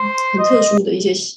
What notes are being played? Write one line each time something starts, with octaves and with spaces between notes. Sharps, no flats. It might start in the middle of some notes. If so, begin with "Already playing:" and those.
Already playing: C5
D#5